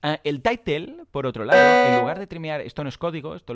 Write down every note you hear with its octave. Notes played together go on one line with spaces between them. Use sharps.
B3 C#5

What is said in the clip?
Uh, el title, por otro lado, en lugar de trimear, esto no es código, esto